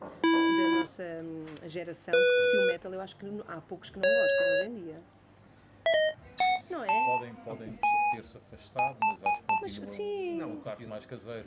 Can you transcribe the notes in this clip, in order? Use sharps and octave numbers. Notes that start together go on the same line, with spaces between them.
E4
B4
C#5
E5
D#5
F#5
A5
G#5
G#5
A5
G#5
A5